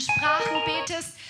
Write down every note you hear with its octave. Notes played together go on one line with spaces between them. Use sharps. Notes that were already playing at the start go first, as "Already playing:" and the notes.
G#5
D#5
A#4
A#5
C#5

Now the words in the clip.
Sprachen betest,